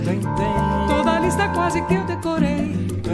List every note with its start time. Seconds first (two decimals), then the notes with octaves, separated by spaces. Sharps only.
0.24 D4 E4 A#4 C5